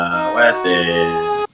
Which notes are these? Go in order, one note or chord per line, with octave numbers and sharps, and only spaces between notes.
D#4
F#4
G#4